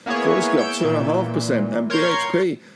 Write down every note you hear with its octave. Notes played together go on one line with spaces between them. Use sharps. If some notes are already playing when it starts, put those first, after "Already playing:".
A#3 B3 E4 G#4 C#5
E6 G6 D7
A#2 E3
A#4 C#5 C6 G6 G#6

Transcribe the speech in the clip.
Fortescue up 2.5%, and BHP